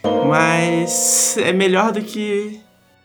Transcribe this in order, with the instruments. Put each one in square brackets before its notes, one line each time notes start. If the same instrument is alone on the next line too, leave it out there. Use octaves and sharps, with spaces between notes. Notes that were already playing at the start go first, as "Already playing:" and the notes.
[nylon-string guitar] A#3 [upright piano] D#4 B4 G7 [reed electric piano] C5